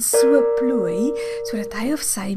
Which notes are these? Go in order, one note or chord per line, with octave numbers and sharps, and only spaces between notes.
A#4 D5